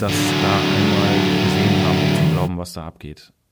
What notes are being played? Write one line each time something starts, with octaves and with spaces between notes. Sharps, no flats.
D3 F#3